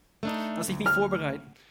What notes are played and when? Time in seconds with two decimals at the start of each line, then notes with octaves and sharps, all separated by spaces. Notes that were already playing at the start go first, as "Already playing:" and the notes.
0.23 A3 D4 D#4
0.68 D2
0.86 F6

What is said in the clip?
Als ich mich vorbereit,